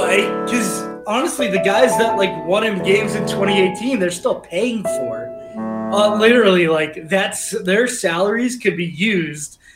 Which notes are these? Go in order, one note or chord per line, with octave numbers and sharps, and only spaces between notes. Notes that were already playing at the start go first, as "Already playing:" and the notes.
D3 F#3 A3 E4 A4 B4
D5
E5
E5
A5
A5
E2 D3 A3
G#5
E5
A2 F#3 A3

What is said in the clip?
I because honestly, the guys that like won him games in 2018, they're still paying for. Uh, literally, like that's their salaries could be used